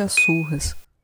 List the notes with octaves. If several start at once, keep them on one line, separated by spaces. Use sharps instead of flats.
D#7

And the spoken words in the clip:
às surras,